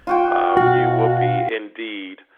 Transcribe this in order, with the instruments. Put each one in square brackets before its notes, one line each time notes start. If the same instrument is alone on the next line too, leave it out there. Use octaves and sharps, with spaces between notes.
[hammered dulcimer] F4 F#4 G5
[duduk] B2 [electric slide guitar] F#4 [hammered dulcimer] F5